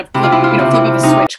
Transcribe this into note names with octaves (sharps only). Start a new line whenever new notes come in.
C3 E4
F4
E4
F4
C3
E4
C3 D#4